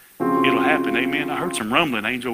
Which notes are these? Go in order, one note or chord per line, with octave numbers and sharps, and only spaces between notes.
C#3 F3 C4 F#4